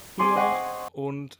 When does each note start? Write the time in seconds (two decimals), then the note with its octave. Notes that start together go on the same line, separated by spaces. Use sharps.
0.19 C4 G#4 D5 G#5 C6
0.35 C5 D#5 F#5 G5 C#6 C7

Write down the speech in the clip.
früher und